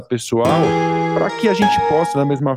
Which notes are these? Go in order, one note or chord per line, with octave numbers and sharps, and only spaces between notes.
E3 G4
G#4
A#4
G#5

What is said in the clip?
pessoal, para que a gente possa, da mesma